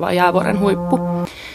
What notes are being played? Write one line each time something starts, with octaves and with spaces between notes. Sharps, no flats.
F3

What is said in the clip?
vain jäävuoren huippu.